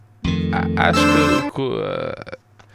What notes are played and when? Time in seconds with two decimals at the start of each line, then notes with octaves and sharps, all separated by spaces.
0.24 F2 D#3 A3
0.93 D4 C5 E6